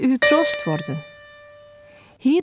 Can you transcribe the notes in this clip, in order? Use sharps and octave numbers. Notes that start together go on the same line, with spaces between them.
D5 A#6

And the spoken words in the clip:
u getroost worden. Hier